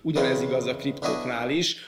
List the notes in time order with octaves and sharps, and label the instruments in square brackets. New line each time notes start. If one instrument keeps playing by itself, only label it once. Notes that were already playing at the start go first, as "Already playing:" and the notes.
[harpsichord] C#3 E3 G#3 C4 F4
B1 D4 E4 F#4 D#5 G#5